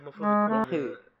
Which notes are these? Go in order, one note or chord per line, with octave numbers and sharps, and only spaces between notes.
G#3
A3